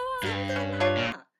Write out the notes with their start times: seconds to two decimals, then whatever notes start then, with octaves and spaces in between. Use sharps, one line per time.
0.23 G2
0.56 C#4
0.80 D4 F4 C#5
0.97 A#2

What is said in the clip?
真的啦。